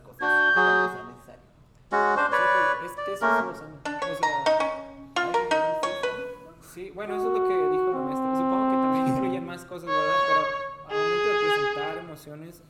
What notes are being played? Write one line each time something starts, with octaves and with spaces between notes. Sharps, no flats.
D4 F#4 G6
F#3 F#4 G#4
G#3 C#4 F#4
D4 C5
B4 C#5 D5
D5
A3 A#3 C#4 A#4
D4
C#5
A#5
D#4
C#4
F4
A#4
D#4
C#5
B4
F#4
C4
C#5
G#4